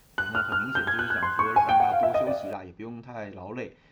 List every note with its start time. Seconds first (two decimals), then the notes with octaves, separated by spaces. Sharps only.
0.18 F#6
0.35 F6
0.52 F6
0.75 G6
0.87 G#6
0.99 F#6
1.10 F#6
1.23 C6
1.39 C#6
1.56 G#5
1.69 G5
1.80 F#5
1.92 F5
2.03 E5
2.14 D#5
2.27 D5